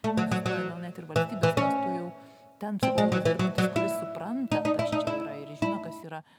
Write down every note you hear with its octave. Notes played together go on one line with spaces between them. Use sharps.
A3
F#3
F#3
F#3
E3
E3
C#4
C4
G#3
F#3
E3
F#3
F#3
E4
D#4
D#4
E4
D#4
E4
E4